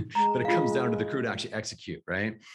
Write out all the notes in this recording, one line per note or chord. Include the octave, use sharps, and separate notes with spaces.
G#3 A#5
F4 F5